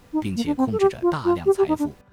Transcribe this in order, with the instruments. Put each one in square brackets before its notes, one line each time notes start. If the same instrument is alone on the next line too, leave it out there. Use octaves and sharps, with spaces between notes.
[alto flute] D#4
A#3
D4
C4
A4
G4
F4
F4
G4
G4
D#4
D4